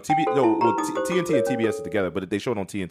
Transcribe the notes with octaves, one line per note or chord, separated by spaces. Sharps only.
D4 G5
F#4 A4 C5
E4 A5
G4 B4 A#5
D#4 D#6
G4 C5 D#6
F4 D6
A#4 C#5
C#4
A4